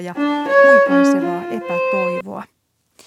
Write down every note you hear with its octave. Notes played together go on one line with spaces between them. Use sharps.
D4
C#5
C#4
F4
C5